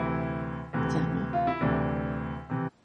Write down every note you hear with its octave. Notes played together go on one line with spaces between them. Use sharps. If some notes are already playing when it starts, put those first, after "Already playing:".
Already playing: D2 C3 E3 E4
D2 C3 E3
F4
E4
D2 C3 E3 D4
C3 E3